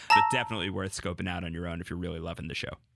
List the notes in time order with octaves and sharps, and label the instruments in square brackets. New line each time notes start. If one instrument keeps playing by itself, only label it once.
[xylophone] A5 A#5 E6 A#6 E7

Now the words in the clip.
but definitely worth scoping out on your own if you're really loving the show.